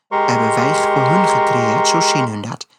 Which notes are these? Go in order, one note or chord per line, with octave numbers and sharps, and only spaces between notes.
G#3 G4 A#4 A#5 C6 C#6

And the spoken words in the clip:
hebben wij voor hun gecreëerd. Zo zien hun dat.